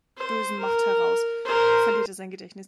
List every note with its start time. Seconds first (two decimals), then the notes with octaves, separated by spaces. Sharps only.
0.18 C5
0.60 A#4
1.45 A#4 C5